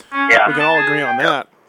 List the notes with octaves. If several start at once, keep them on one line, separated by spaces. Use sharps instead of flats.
C#4
F5
B3
A5
G#4
G5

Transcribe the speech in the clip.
Yeah. we can all agree on that.